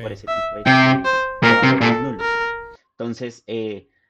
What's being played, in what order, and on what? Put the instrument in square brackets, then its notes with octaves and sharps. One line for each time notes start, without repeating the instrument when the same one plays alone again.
[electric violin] E5
[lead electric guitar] C3 [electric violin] G5
[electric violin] C5
[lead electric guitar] A#2 [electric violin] A#4
[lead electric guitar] C3
[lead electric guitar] A#2 [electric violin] A4
[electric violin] A#4